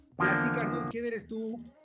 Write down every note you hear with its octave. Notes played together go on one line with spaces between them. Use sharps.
E2 D3 F3 A#3 D4